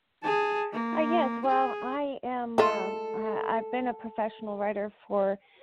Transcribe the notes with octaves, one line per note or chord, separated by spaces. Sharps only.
G#4 A5
A#3
G#4
G#3 A3 F4 A4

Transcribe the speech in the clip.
Uh, yes, well, I am. Uh, I've been a professional writer for